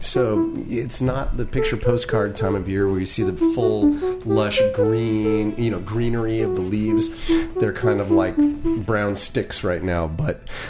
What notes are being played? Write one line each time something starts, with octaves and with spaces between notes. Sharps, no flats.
F#4
E4
A4
B4
A4
A4
G4
F#4
E4
F#4
D4
F#4
G4
C5
B4
A4
A4
G4
F#4
E4
E4
F#4
F#4
E4
D4
E4